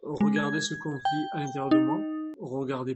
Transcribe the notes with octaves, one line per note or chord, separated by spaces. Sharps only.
G#3
G#6
G5
D#4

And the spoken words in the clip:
regarder ce conflit à l'intérieur de moi, regarder